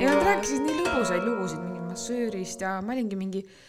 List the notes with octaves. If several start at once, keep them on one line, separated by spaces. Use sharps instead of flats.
G#3 A#4
C5
F#3 A#3 B4 E5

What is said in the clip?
ja nad rääkisid nii lõbusaid lugusid mingit massöörist ja ma olingi mingi,